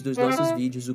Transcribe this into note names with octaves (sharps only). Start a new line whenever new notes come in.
B3
C4
E4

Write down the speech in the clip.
dos nossos vídeos, o